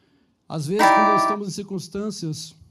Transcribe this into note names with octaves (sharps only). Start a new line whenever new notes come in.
D#4 E4 G4 D5